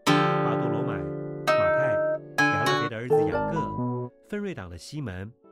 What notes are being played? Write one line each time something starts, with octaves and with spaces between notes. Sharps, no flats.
D3 F3 G4
D#4 E6
D3 G#5
F#4
D#3 A4 G5
G#1 A#4 D5 A5
B5
B2